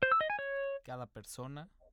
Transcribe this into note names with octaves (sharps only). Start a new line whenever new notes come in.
C5
E6
D#5
G#5
C#5